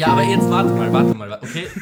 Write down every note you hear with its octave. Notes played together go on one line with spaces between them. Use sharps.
A#2 A#5
F3 A#3
A#2
F3 A#3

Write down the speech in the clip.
Ja, aber jetzt warte mal, warte mal, okay?